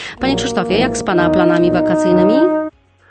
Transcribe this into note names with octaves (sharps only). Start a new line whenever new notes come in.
A#1 A#2 F#3 A#3
A#1 G#2 E3
E2 D#3 F#3 D#4
B1 A#2 F#3 D#4
F#2 D#3 F#3